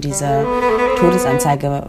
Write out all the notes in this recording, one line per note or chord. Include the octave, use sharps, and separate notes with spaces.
G3
G3
A3
B3
B3
A3
B3
C4
B3
B3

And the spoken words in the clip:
diese Todesanzeige